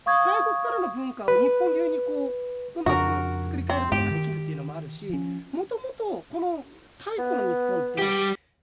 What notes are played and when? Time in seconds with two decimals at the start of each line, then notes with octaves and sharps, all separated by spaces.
0.06 F5 C#6 D#6 G#6
1.28 B4
2.86 F2 C#3 D4 F#4 A#4
3.70 C4
3.92 G2 G#3 B3 G4
4.11 D#3
5.09 F3 C#4
7.18 B3
7.99 G3 G4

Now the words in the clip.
外国からの文化を日本流にこううまく作り変えることができるっていうのもあるしもともとこの太古の日本って